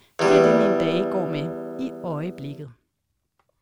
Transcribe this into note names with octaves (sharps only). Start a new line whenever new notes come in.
E2 G3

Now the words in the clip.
Det er det, mine dage går med i øjeblikket.